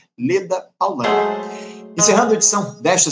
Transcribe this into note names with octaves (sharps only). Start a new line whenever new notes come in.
F#3 G#3 A3 G#4 C5
G#3